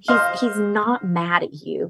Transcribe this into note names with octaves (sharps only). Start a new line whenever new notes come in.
C5 D#5 F5